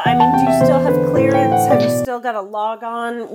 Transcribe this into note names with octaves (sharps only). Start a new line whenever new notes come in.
E2 F#5
A5
C3 G5
E5
E2 C5
D3 B4
A2 C5
G5
E3
F#5
B2 D5